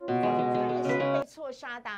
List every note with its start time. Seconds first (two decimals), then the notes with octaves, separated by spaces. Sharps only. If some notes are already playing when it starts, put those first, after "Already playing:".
Already playing: C#4 F4
0.08 B2
0.23 G#3
0.39 G#3
0.54 G#3
0.69 G#3
0.85 C#3 B4
1.00 C#3 C#5